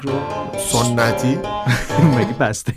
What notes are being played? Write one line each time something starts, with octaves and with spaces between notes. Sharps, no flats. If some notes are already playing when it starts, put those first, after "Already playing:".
F2 D3 F3 G3
G#3
G3
G#3
D#2 C#3 F3 G3
G#3
A2 E3 G3 A3
G#3 A#3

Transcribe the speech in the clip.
رو؟ سنتی. مگه بسته